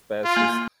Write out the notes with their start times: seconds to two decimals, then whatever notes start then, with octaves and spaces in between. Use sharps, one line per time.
0.24 F4
0.36 A#3
0.49 A#3